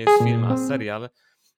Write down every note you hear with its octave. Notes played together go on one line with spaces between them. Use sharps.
G#4
A#2
C4